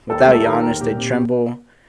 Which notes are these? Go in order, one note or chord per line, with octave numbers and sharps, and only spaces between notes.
D#2 A4
G4
A3 A4
D#3 A#4
D#2 A#4
A#2 G4
C4